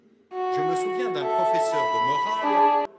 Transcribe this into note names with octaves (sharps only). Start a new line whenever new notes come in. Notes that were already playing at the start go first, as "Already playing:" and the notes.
F#4
A4 E5
B5
D4 G#4